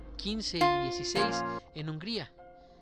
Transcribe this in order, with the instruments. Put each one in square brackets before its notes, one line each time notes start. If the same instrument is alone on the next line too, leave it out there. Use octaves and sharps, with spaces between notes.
[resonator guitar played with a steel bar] F4
A#2 F3 A#3 C#4